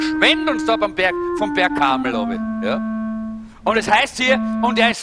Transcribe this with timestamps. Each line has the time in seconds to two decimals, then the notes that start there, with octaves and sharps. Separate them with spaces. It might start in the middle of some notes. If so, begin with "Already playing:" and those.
Already playing: D#4
1.06 F4
1.39 D4
1.70 D4
1.92 C4
2.05 C4
2.12 A#3
2.34 A3
3.62 A3
4.26 A3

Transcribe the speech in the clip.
schwemmt uns da beim Berg, vom Berg Kamel runter, ja? Und es heißt hier, und er ist